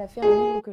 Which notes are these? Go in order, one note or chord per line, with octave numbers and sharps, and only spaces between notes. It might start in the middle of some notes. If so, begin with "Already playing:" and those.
G#4